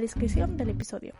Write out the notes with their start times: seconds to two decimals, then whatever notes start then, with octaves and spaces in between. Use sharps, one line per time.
0.16 D2 G#3
0.34 F#2 A#3
0.64 A1